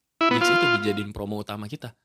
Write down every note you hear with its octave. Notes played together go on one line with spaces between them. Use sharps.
E4
B3
F4